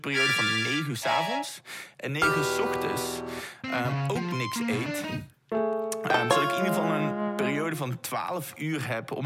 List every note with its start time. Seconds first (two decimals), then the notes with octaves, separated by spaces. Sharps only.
0.12 D6 F6 G#6 A6 B6 D7
1.03 C#5 D5 E5 G#5 A#5
2.22 E2 B2 G4 B4 F6
3.64 C4
3.85 C#3
4.16 F3
4.33 C6
4.56 A#3
4.73 B2
4.86 D4
5.04 D#4
5.52 A3 G#4
6.10 A4 G5
6.31 F4 C#5
6.57 G#3